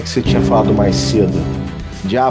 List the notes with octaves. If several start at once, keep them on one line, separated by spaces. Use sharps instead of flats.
C2 C#3 F#3 G3